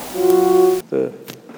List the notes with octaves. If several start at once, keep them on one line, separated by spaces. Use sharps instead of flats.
F#3 F4 F#4